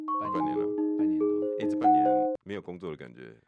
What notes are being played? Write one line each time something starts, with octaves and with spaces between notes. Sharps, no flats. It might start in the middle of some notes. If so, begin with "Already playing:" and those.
Already playing: D#4
C#6
C5
C6
D#4
G#5
G#4
D#4
D#4
G#4
C5
D#4
D#4 F#5
C5